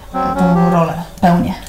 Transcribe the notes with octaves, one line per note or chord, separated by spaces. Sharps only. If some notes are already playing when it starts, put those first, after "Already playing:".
F#3 C4
F#3 C#4
F#3 G4